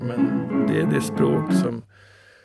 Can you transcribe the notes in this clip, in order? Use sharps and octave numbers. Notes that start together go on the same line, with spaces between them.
B2
G#3 C#4 E4
B2
G#3 C#4 E4
G#2
D#3 A3
G#2
D#3 A3
D#3
F#3 C#4 E4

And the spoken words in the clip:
Men det är det språk som